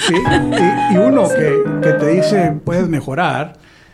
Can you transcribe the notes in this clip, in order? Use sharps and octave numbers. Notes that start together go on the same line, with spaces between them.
B5
B2 B3 D4 G#5
G#5
G#5
D#5
D5
C5
B4
G#4
D#3 G#3 D4 B4
C5
D5
D#5
D#5
F5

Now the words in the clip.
¿Sí? Y, y uno que, que te dice, puedes mejorar,